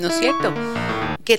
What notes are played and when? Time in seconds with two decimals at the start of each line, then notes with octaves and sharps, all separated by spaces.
0.09 E4
0.28 C#6
0.40 D3
0.56 A#3
0.75 A#1
0.89 A2
1.01 D#2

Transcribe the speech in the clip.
¿No es cierto? ¿Qué